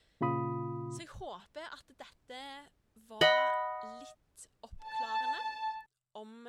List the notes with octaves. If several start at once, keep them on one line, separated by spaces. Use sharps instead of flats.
A#2 C#3 F4 B5 D#6
D#5 F#5 B5
A5